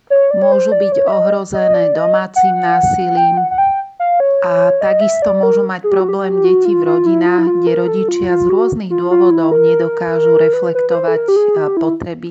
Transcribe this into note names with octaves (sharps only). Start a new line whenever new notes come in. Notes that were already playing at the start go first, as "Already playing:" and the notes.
C#5
D5
C#5
C5
D5
C#5
E5
D#5
D#5
D5
D#5
F#5
G5
F#5
F#5
G5
F5
C#5
D#5
E5
D5
A#4
G#4
G4
F#4
G4
F#4
F4
F4
E4
F4
E4
F4
A#4
A4
F4
F4
F#4
F4
F4
E4
A#4
B4
B4
B4
C5
A4
A#4
G4
G#4
G4
E4